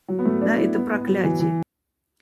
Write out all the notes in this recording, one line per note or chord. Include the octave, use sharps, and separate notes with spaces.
F#3
B3
A3
D4
E4
B3
B3
F#3
E3
E3